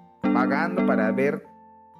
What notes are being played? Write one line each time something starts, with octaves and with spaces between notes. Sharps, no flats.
G3 B3 D4 A4
G3 B3 D4 A4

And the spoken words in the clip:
pagando para ver,